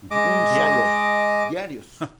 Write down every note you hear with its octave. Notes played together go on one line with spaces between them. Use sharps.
G#3 D#5 D6